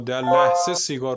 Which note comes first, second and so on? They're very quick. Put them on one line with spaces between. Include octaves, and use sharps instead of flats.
A5 F5 C5 C6 D#6